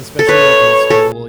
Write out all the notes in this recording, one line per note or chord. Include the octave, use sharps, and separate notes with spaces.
A4
B4 C#5
A4